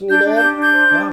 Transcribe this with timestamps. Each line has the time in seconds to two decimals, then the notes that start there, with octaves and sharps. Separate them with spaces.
0.08 D4 G6
0.23 D4
0.36 G4 G6
0.56 D4
0.62 G6
0.72 C5
0.88 D4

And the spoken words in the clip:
you need to add? nah,